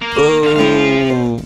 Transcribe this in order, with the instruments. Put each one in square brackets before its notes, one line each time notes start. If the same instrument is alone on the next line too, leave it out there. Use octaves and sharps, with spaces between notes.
[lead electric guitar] A#3
D3 F5
[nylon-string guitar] G#3 C4 E4 [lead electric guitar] C5 F5
[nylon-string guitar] C5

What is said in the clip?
э,